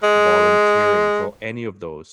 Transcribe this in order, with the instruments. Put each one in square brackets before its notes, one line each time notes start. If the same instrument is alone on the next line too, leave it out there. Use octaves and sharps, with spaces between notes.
[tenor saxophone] G#3